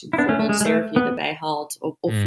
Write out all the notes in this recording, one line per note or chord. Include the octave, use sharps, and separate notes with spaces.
E4
B3 D4
A3 C#4
A3
G#3
G#3
A3
B3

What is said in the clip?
je bijvoorbeeld Servië erbij haalt, of, of mm.